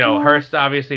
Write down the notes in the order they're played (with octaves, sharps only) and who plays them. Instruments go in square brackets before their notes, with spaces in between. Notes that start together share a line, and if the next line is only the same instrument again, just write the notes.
[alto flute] D4